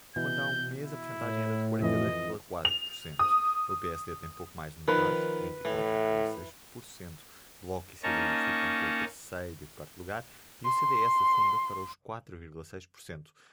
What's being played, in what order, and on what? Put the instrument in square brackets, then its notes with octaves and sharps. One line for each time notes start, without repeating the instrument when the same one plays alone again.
[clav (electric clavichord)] B2 E3 [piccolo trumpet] G6
[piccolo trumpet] E4
[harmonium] A2
[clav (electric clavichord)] F2 E3 [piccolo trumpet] D#5
[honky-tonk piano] F7
D#6
[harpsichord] D#3 F3 [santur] B4
[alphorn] A2 [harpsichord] E3
[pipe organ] A#3 C#4 D#4 A5 A#5 C#6
[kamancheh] C6